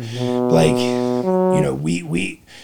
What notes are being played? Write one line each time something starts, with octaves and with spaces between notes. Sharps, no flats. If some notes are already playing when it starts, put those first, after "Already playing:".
B2
F#3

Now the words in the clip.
Mm-hmm. Like, you know, we we